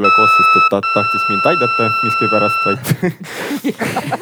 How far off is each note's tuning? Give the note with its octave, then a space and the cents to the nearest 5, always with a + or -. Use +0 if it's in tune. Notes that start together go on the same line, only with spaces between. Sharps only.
E6 -15
E6 +25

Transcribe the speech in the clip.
ole koos, sest et ta tahtis mind aidata miskipärast, vaid